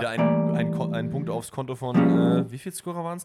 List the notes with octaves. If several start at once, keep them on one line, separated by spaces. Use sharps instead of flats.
E3 G3 A3 A#3 D5
F3 G3 G#3 A#3 C4 C#4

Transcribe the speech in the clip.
wieder ein, ein, ein Punkt aufs Konto von, äh, wie viel Scorer waren es?